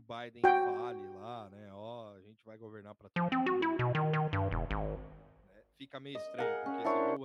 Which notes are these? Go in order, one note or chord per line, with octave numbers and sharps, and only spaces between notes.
F#4 G5
F3
C4
F#4
E4
B2
D#3
D#3
G2
E1
G#1
D#5
G#4 A#4 F#5
C#4
D4 E4 C5 C#5